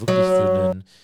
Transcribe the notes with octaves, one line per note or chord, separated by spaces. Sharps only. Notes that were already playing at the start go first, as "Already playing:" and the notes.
F#3